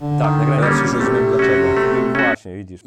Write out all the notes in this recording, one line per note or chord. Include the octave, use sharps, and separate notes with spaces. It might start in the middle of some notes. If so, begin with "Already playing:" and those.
Already playing: D3
D#3
G3 A#3 C#4
C3 A3
C#4 F#4
A3
C#4 F#4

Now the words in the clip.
Tak, nagranie Teraz już zaczęliśmy- rozumiem dlaczego. Właśnie, widzisz.